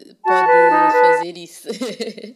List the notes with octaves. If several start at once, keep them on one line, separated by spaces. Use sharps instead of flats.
F#4 A5
B4
D#4
B4